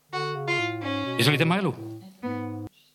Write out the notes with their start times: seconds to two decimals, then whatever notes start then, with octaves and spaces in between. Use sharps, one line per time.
0.12 D3 F#4
0.36 C#3
0.47 F4
0.59 A2
0.82 G#2 C#4
1.06 B2
1.29 B2
1.76 A2
2.22 G#2 B3